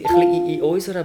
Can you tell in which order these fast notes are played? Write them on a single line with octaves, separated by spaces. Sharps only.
A5 F4 F5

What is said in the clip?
ein bisschen in, in unserer